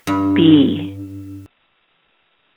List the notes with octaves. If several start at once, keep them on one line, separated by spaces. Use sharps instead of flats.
G2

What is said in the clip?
be.